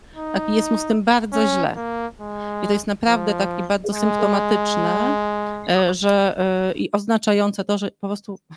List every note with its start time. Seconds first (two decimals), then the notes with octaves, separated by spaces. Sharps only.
0.16 D#4
1.33 C#4
1.76 A#3
2.20 G#3
3.06 F3
3.94 G#3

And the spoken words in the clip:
Tak? I jest mu z tym bardzo źle. I to jest naprawdę taki bardzo symptomatyczne, e, że e, i oznaczające to, że po prostu